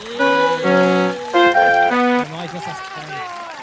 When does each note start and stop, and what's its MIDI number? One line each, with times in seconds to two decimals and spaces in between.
0.19 0.54 61
0.19 0.54 71
0.64 1.08 54
0.64 1.08 61
1.34 1.50 65
1.34 1.50 72
1.55 1.90 41
1.55 1.90 77
1.55 1.90 79
1.90 2.20 59